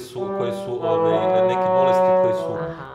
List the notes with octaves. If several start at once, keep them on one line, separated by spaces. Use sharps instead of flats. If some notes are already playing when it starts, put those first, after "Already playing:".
G3
E3
F#3
F#3
E3